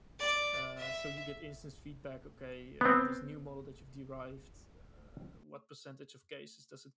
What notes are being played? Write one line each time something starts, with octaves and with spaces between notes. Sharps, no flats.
D5
E5
B3 C4